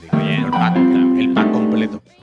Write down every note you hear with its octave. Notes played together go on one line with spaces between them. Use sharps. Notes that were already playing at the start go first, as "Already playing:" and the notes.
D#3 G3 A3 A#3
B3
F3 F#5 G5 B5
G3 C4 F4
G#3 A3 B3 D4 D#4 G4